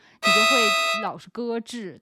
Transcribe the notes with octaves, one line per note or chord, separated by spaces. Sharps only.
E5 D#6